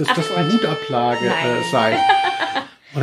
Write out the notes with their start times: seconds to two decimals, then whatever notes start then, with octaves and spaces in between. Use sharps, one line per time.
0.19 A4
1.12 A#5
1.94 G5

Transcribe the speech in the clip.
dass Ach, das die Quatsch. Hutablage äh, sei. Und